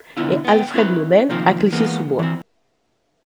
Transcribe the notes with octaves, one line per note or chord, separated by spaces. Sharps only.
C2 D3 B3 E4 F4
B3 G5
C4 E4 G#4 B4 C#5 B5
C3 D#3 F3 A#3 C4
E3 G#3 A#3 B3
E3 C4